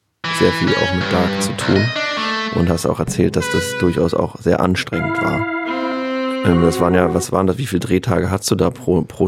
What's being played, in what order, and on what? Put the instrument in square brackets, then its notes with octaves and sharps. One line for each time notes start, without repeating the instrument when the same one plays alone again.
[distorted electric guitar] E3
C#4
G2
C2
D#5
D4
A3
[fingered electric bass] C3 F#3 G#3
[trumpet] B4
[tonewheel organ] E4 F5
[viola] C4
[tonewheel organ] F#4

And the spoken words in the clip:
sehr viel auch mit Dark zu tun und hast auch erzählt, dass das durchaus auch sehr anstrengend war. Ähm, das waren ja, was waren das, wie viele Drehtage hast du da pro, pro